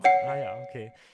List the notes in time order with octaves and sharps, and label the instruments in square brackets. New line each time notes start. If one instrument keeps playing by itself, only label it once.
[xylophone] C#5 F#5 C7